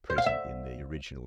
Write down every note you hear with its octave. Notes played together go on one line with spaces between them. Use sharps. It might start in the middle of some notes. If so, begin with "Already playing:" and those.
C5
F5
E5